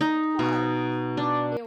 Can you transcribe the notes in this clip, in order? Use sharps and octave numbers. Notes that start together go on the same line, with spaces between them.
D#4
B2
D4